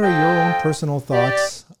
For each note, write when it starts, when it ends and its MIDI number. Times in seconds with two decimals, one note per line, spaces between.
0.03 0.72 65
0.03 0.72 69
0.03 0.72 72
0.03 0.72 75
0.03 0.72 79
1.13 1.43 67
1.13 1.43 74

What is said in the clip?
are your own personal thoughts